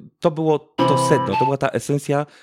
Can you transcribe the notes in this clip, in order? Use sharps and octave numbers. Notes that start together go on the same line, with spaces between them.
C3 E3 C4 B5
A5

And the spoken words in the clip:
to było to sedno, to była ta esencja,